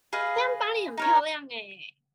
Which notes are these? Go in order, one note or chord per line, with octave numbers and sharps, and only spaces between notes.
G#4 B4 D#5 F5
D#4 A#4 C#5